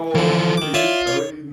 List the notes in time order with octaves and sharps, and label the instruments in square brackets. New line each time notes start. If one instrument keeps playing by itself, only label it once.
[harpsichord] F2 D3 [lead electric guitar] E3 F3
[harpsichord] D#3 D6
[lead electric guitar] F4 [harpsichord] C#5 D5 E5
[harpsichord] C#5